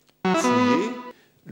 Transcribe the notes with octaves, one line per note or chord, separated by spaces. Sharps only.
F#3
E4
B3